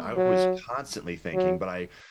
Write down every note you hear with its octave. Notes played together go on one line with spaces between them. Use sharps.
F#3
F#3